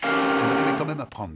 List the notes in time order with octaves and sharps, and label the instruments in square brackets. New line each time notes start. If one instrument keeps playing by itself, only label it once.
[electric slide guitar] C3 A3 C#4 G4 A#4 F5